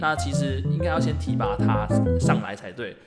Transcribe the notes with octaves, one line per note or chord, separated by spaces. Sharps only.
F2 F5
D3 F3 D5
F2
D3 F3
E2 C5
B2 A3 C4
E2
B2 A3 C4
A1 B4
A2 G#3 C4
A1 C5
A2 G#3 C4 D5
E2 B4
C3 E3 G#3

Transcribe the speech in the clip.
那其实应该要先提拔他上来才对。